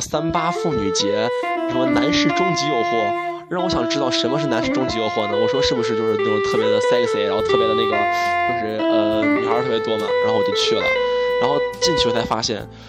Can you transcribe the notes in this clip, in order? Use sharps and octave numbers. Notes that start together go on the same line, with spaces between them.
E4
F4
A4
A4
A4
B4
F4
E4
E4
D4
F4
F4
E4
C4
D4
E4
F4
B4
B4
A4
G4
A4
B4
B4
A4
G4
F4
E4
D4
G4
A4
A4
B4
A4
A4
C5
B4
B4